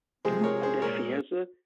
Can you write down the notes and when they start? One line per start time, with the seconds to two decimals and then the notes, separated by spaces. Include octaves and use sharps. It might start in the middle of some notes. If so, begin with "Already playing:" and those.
0.25 C3 F3 G#3 G#4 C5
0.44 A#4 C#5
0.63 G#4 C5
0.82 A#2 G#3 A#4 C#5